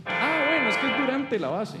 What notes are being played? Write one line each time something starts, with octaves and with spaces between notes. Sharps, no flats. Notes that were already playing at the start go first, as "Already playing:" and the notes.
D3 E3 F3 G3 A#3 D4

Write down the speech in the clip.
Ah, bueno, es que es durante la base.